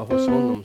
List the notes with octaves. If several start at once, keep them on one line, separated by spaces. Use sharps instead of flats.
C4
B3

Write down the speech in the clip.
hos honom